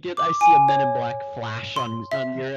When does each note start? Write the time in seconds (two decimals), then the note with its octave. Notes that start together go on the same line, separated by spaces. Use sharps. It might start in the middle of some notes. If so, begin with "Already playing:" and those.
0.17 D6
0.41 G#5
0.69 C#5
1.76 C6
2.12 E5